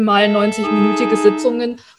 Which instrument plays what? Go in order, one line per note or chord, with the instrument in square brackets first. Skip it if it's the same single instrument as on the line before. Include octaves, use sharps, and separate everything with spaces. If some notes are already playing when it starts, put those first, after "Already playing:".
[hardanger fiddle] A4 E5 [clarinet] D#5
[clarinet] D#4 [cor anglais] G#4